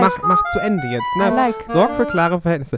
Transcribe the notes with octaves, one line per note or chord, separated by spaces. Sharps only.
B4
G#4
F5
F#5
B5
A3
A4
A#3
D4
F6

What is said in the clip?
mach, mach zu Ende jetzt, I ne? like. Sorg für klare Verhältnisse.